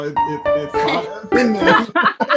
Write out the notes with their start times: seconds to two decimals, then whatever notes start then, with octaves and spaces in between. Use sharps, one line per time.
0.16 A#5
0.46 D5
0.74 A4
1.32 G4
1.61 E4